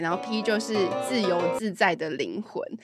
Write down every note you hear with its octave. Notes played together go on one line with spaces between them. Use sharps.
A#2 B3 C#4
A3
A#2 B3 C#4
C4 D4
G3
B3 C#4
A#2 A#3 C4